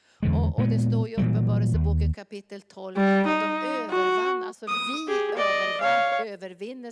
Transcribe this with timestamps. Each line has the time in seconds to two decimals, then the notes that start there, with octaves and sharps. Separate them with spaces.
0.23 E2 D3 G#3
0.58 A#2 G#3 B3
1.18 A#2 E3 F#3 G3
1.74 D#2
2.96 G3
3.26 D#4
3.90 F#4
4.68 D#6
5.07 G4 G#4
5.37 D5 D#5
5.80 C#5 F5